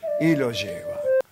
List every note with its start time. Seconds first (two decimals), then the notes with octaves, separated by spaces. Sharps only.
0.03 E5
0.08 D5
1.03 C5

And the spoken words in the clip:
y los llevan.